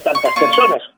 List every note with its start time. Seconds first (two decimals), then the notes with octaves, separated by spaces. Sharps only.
0.15 C#6
0.25 C6
0.36 A#3 C#4 F4 C#6
0.53 C#6